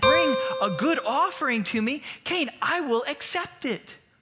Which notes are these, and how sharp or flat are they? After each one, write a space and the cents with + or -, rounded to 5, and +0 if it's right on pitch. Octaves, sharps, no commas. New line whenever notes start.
C5 +0 D6 +15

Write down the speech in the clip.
bring a good offering to me, Cain, I will accept it.